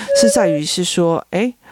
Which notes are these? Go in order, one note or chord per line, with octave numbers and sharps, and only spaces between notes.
C#5
D5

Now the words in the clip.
是在于是说，诶，